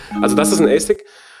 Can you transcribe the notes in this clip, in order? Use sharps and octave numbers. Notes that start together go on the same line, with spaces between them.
G#3 D#4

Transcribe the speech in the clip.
Also das ist ein ASIC.